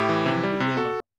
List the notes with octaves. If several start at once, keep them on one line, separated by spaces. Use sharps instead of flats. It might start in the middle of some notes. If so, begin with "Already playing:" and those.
Already playing: A2 E4 G4
E3
C3
G3
C3
F#4 A4